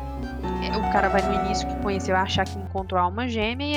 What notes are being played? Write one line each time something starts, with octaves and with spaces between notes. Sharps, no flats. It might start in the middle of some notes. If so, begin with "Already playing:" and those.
Already playing: C#3 C#4 G#5
B2
F#3 A5
F#2 A5
F#5
F#3 E5
F#5
E5
E2 E5
F#5
C#4 F#5
B2
G#3
C#3